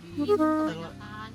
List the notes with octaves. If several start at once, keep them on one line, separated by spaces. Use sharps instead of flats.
D4
G#4
D#4